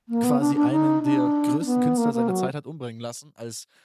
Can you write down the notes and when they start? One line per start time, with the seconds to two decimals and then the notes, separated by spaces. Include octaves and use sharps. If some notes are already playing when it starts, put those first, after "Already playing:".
0.09 A#3
0.24 B3
0.40 D4
0.55 D4
0.72 D#4
1.03 D4
1.60 D4
1.66 B3
1.98 A#3
2.14 A#3
2.29 F#3